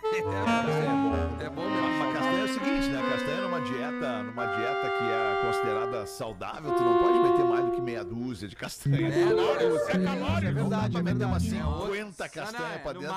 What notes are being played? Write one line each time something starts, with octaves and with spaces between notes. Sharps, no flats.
A4
G2
A#3
D#3
C#4
E2
C4 D#4
C4
C#4
B3 C5
B3
G4 F5
F4 F#4
C#3
E4
F4
A4
D5
A#4
D5
F#3
G2
C#3
G3
A#2
F3
B2
F2
A3
D#2